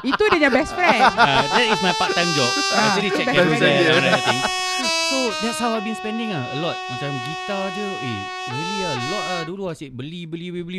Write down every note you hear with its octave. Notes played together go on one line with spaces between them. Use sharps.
G4
A4
G4
F#4
F#4
E4
D#4
F#4
A4
F#4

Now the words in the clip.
Itu dia punya best friend. uh, that is my part-time job. Ah, Actually tu check Carousel friend dia. and everything. So that's how I've been spending ah a lot. Macam gitar je, eh really a lot ah dulu asyik beli beli beli beli.